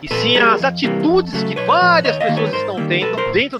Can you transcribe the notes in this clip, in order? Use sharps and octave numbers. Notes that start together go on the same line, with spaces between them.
A#2 A4 B4
G3 A#3 G#4 A#4
F2
C3 E3 G3 A#3
F2
C#3 F#3 A3
B1 B4 C#5
A2 F3
D#2 C#5 D#5
D#5 F5
D#3 G3 A#3
B4 C#5
G#2 A#4 C5
D#3 G3 A#3
B1 A4 B4
A#4 C5
A2